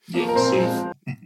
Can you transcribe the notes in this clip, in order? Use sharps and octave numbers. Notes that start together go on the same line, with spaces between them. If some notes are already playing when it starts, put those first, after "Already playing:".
F3 A#3
A#4
A#2 C4 C5
F3 G#3 C4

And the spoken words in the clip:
Ja, safe.